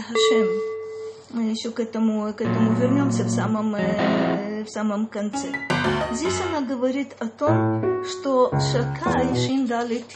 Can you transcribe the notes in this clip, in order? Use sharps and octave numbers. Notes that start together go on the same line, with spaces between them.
A4
A#2 F#3
E2 F#3
F3 G#3 C4 E4 F#4
C#4
B6
G1
D2
D#5
F#2
A2
F#4
C#2
E2
B2